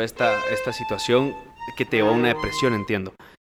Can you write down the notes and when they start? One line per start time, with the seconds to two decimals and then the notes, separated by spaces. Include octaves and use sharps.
0.19 C5
0.69 A5
1.58 A#5
1.91 D#3
2.37 C6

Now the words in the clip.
esta, esta situación que te llevó a una depresión, entiendo.